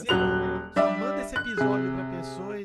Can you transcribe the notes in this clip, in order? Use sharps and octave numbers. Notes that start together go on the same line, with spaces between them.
D#1 F#3 F#6 F7
G3 D4 G4 D5 E5
F#6
C3 G#4